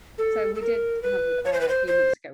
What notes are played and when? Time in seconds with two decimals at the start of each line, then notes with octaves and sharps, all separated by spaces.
0.18 A4
0.55 A4
0.61 A#4
1.02 B4
1.45 C#5
1.53 C5
1.61 B4
1.69 C5
1.87 C5